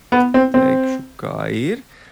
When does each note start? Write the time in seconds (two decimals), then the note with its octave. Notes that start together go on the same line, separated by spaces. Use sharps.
0.12 B3
0.34 C4
0.54 C4